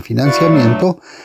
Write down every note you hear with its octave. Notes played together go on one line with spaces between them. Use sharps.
E4 F#4 B4 D5 F5 C#6
G2 F#3 A3